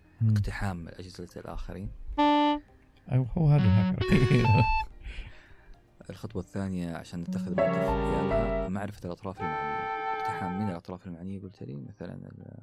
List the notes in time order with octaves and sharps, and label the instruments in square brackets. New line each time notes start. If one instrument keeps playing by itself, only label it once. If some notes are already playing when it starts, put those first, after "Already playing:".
[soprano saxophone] D4
[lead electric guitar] F#3
F#4
A5
[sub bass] F#3
[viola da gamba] C#3 G3 A#4 [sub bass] F3 [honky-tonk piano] C#5 E5
[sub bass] G#1 [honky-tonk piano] A5
[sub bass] F#1 [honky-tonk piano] E5
[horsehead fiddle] A4 G5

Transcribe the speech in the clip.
اقتحام اجهزه الاخرين أيوه هو هذا الهاكر. الخطوة الثانية عشان نتخذ موقف حيالها معرفة الأطراف المعنية. اقتحام من الأطراف المعنية؟ قلت لي مثلا